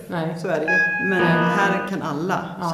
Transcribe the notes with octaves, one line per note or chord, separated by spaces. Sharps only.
G#5
F3 A#3 B3 D#4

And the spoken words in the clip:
Nej. Så är det ju. Men Nej. här kan alla Ja.